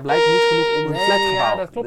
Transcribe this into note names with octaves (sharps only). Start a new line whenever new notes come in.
A#4
A#5